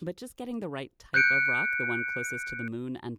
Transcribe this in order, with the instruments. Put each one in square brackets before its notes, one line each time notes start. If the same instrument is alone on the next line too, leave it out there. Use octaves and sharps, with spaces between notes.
[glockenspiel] F#6 G6 C#7 D7